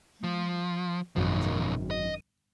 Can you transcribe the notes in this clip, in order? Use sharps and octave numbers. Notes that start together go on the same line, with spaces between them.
F3
G#1 F#2 B2 D#3 F3
D#5